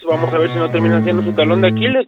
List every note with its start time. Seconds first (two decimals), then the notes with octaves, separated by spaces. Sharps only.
0.10 B2
0.42 B2
0.74 A2
1.05 G#2
1.37 A2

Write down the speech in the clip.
vamos a ver si no termina siendo su talón de Aquiles.